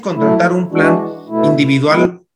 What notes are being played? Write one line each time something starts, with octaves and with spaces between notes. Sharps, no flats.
F#3 A3 E4
E3 G#3 D4 F#4
B2 A3 E4
C#3 G#3 B3 E4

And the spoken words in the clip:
contratar un plan individual